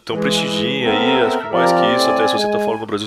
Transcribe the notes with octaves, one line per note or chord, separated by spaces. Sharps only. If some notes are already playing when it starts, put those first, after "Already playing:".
E3 G#3
B3 C4 A4 A#4 E5
F3 C4 G4 A#4 D5
A2 G#5
G#3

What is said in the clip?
Então prestigiem aí, acho que mais que isso, até se você tá falando no Brasil,